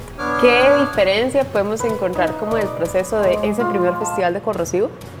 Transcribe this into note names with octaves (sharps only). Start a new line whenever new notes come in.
B3 D4 C#5 D6 F6
B4
D#4
D5
G#3
F4
A5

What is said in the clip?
¿Qué diferencia podemos encontrar como el proceso de ese primer festival de corrosivo